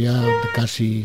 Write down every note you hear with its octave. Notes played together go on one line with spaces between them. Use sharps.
A#4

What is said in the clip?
ya de casi